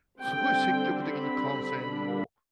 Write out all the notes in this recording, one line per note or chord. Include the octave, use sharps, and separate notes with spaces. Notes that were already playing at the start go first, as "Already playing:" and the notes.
D3 G3 C4 G5
B5
D3 G3 D4